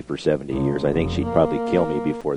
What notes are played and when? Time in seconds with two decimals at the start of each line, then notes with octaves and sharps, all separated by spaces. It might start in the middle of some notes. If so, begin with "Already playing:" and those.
0.50 C#2
0.91 F1
1.23 A#3